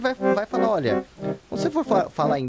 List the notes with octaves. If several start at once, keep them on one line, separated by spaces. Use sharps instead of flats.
G3 C4 G4 C5
G3 C4 F#4
G3 C4 F#4
C3 D#3 G3
C3 D#3 G3
D#3 A3 C4
D#3 A3 C4